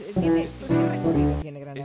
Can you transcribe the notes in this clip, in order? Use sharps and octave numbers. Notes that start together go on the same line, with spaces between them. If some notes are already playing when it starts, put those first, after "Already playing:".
F#3
B1 E3
B2 E3 G3 D4 F#4
E3
D2 D3